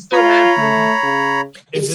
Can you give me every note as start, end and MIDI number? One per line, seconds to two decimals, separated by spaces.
0.13 0.52 65
0.13 1.41 73
0.13 1.41 82
0.13 1.41 83
0.58 0.93 57
1.03 1.45 49